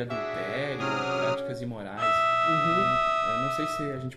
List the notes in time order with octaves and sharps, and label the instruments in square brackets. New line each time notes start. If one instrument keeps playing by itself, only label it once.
[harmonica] D4 F#4 G#4 [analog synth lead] E5
[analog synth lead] C3 [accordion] F#3 D#6 F6 [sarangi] C#4
[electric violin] E5 D#6